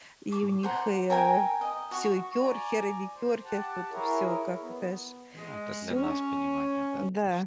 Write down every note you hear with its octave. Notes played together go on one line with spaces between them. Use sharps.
D6
C5 F#5 A#5
A#4 G5 G#5 A#5
D#5
F#4 C#6
D5 G#5 A#5
C5
G4 F#5 A5
E4 G#4 A#4 C#5
B3
G#3
C#4